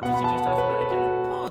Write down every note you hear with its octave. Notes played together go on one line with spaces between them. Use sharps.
B2 B3 F#5
B5
A5
F#5
C#5
B4
A4
B4
F#4